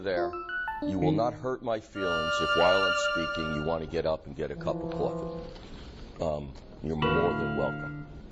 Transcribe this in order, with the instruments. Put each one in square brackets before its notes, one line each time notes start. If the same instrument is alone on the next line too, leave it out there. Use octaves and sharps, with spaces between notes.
[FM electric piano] F4
E6
F#6
A5
D4
D#3
[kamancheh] D5 F6
[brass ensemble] E3 F3
[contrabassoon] A2 [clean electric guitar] D3 A5 B5 [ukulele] F#4 A#4 B4 [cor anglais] F5